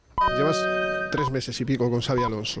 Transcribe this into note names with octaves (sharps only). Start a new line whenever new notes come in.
F#3 D#5 G6